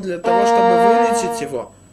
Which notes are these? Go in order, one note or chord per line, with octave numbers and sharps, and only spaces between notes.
A#3 A#5